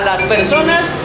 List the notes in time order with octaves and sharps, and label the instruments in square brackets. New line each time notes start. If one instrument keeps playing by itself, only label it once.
[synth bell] G4 [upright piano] D7
[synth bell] G3 [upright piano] D#7
[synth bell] G4 [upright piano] D7